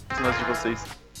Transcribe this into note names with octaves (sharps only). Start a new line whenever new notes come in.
C4
G#4
A#3
F4
E3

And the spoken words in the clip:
nas de vocês.